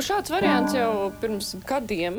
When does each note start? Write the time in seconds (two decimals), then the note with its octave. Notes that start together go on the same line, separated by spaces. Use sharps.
0.41 G3 G#3 D4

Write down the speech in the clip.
šāds variants jau pirms gadiem